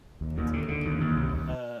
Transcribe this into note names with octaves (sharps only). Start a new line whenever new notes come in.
D#2
D#2
D3
D3
D#2
D#2
C2